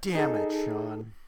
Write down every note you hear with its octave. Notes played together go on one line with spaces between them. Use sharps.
D#4 G#4 A4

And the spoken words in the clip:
Damn it, Sean.